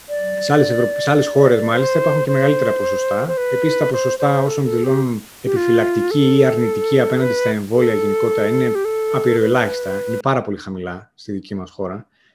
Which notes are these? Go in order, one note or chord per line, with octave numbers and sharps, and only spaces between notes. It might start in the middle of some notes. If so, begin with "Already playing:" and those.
D5
C5
C5
C5
B4
C5
C5
A4
A4
G4
G4
F4
A4
B4
A4
G4
A4
B4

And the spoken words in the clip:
Σε άλλες, Ευρω... σε άλλες χώρες, μάλιστα, υπάρχουν και μεγαλύτερα ποσοστά. Επίσης, τα ποσοστά όσων δηλώνουν επιφυλακτική ή αρνητική απέναντι στα εμβόλια γενικότερα είναι απειροελάχιστα, είναι πάρα πολύ χαμηλά στη δική μας χώρα.